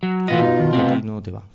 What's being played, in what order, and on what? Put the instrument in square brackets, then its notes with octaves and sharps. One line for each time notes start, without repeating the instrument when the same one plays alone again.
[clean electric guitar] F#3
[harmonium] B2 F4 [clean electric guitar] E3 B3 D#5
[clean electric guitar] D#4
D#3
A2 C3 C4